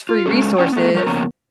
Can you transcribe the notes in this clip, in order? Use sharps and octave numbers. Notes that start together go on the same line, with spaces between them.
F4
G#3 C#4 A4
C#4 E4 D5 F#5 G5
A3 B3
G3 A#4 C#5
F2 C#3 A#3 B3 C#4 A#5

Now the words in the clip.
free resources